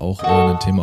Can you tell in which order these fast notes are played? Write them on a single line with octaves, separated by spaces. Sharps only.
D#5 F#4 A4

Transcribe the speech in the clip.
auch äh, ein Thema,